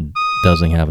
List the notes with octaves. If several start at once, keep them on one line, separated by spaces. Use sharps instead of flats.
D#6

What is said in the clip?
doesn't have